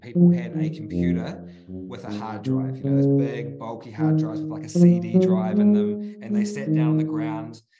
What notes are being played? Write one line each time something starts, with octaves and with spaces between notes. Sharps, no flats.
F3
D#3
F2
F#2
G#2
C3
C#3
D#3
F3
F#3
G#3
G#3
D#3